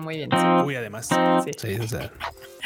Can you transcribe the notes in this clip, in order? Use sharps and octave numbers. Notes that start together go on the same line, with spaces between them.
F3 C4 D#4
F3 C4 D#4